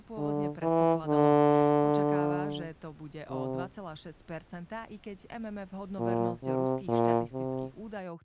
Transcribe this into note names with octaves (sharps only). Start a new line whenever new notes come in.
D3
E3
D3
C3
A#2
C3
A#2
C3